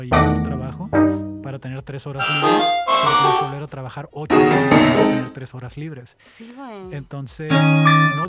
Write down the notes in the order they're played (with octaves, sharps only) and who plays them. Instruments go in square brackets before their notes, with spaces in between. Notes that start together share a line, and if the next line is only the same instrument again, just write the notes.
[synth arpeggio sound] E2 D#3 A3 F#5 D6 A#6
G2 G3 D#4
[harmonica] G5 E6 F6
D#3 F3 G#4
F5
C5 E5 C#6
A#4 F#5 D6
F#4 G4 A4
[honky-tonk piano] B1 D#3 F#4 G#4 D#6 E7
F2 C#3 A6
B1 F#2 A#2 D3 D#4 C#7
G#3 C4 D#4 A4
[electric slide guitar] D#3 C#4
[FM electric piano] D6 A6